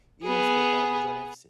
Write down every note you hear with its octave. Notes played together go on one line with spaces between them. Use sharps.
B3 G#4